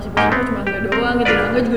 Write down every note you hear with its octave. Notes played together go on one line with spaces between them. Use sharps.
G#2 A#3 D#4 G4 G5
B3 C4
G4
C4 A#4
D4 F4 A#4 B4 D5